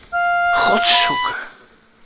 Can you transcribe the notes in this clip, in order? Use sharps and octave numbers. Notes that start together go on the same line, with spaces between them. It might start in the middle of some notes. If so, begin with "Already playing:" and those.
F5 F6
B5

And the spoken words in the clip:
God zoeken.